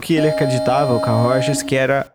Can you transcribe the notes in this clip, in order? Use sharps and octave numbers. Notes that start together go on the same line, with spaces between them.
C#4 D#5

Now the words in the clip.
que ele acreditava, o Carl Rogers, que era